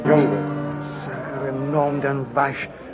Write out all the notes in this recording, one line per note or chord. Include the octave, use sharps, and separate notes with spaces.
D3 G3 A#3 D4